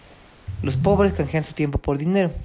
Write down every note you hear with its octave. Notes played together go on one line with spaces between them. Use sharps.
F#2
F#2
C3
E3
E2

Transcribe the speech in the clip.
Los pobres canjean su tiempo por dinero.